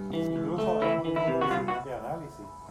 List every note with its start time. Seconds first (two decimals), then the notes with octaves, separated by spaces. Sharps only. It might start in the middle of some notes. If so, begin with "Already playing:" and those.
Already playing: G2
0.13 E3
0.36 C#2
0.58 A3
0.81 E3 E4
1.05 E3
1.16 E4
1.28 C3
1.41 F#4
1.51 C2 F4
1.68 F#4